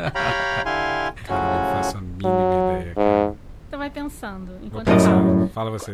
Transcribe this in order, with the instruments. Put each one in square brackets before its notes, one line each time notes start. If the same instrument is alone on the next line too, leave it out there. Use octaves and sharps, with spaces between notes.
[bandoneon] G4 C#5 F5 G5 A#5 B5
D3 E4 G4 F5 G#5 C6
A2 C#3 F3 F#3 C#4 F#4
[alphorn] F#3
G#2
[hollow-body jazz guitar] F#2 A2 G3 A#4 D#5